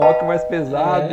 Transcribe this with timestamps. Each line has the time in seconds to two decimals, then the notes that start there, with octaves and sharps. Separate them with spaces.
0.01 B4 D#5 F5 G5 A5 B5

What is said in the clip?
um rock mais pesado.